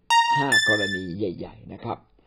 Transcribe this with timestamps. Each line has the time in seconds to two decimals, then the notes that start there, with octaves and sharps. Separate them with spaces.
0.10 A#5
0.52 A6